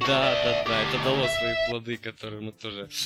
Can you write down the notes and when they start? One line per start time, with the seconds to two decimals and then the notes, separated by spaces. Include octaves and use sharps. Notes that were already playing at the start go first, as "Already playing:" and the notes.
0.01 F#4 C5
0.22 D5 E5
0.66 D2 G4
1.24 E5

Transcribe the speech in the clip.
Да, да, да, это дало свои плоды, которые мы тоже